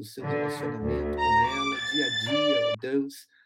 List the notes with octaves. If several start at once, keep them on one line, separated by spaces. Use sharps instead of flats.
D3
D2
A#5
D6
A6
D5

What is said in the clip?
o seu relacionamento com ela, dia a dia, ó Deus,